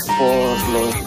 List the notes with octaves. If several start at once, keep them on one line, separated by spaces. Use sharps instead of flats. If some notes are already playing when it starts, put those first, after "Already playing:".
G3 A#5
F3
G3